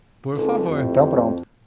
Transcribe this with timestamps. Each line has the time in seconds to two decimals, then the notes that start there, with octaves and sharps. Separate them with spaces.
0.34 C#2 C4 D#4 A4
0.67 F2 A3 E4 G4